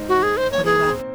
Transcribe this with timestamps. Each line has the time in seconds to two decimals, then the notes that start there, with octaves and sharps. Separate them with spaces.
0.09 F#4
0.23 G#4
0.37 C5
0.52 C#5
0.65 G#4